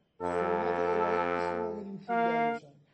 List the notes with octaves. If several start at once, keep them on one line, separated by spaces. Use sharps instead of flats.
F2 A4
A#3 F5